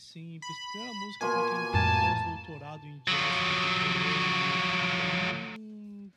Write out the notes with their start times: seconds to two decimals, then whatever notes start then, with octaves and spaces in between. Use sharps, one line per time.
0.42 B5
1.21 B2 A#3 F4 G#5
1.73 F2 A2 G#3 A5
3.08 F3 F#3